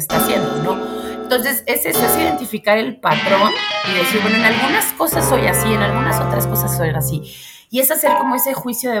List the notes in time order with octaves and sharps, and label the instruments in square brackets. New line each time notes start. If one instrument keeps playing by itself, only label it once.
[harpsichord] B1 A2 A3 C4 G5
E2 B2 A4 C6 C#6
[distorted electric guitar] A2
D2
B5
G#4
D#5
G3
C4
G2
E5
E2
A#2
F2
[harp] C2 [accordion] C#3 [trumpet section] A3
[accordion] F3
[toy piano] D5 G#5 A#5 B5